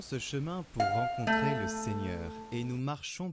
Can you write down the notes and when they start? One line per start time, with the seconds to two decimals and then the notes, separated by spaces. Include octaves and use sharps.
0.80 F5
1.27 A3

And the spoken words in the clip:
ce chemin pour rencontrer le Seigneur et nous marchons